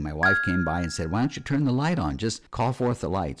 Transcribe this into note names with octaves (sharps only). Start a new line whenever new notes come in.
F6 G#6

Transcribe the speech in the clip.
My wife came by and said, Why don't you turn the light on? Just call forth the light.